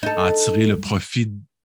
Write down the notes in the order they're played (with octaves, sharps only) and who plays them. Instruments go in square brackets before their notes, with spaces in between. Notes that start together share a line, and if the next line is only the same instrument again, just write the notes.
[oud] D#4 A4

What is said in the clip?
en tirer le profit